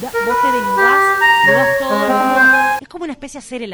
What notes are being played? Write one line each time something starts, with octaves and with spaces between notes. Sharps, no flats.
A#4
B4
G4
A#5
C#5
G#3
C4
C5
G#5